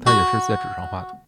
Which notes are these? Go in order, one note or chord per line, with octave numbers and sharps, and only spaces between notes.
F#4